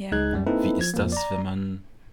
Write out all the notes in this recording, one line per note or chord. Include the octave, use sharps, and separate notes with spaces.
C#2 G#3 D#4 G#4 F#6 G#6
F#2 G3
A#3 C4 D#4 E4 A4 B4
F3 G#6
F2 F3 A#3
D5 A#5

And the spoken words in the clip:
Wie ist das, wenn man,